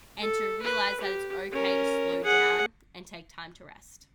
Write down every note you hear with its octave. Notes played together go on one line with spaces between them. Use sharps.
A4
B4
G4
C#4 A#4
G#4 F#5